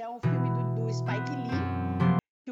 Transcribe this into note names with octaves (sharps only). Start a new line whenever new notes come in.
B2 E3
B3 C4
F#2 C4
C3 F3 A#3 B3 C6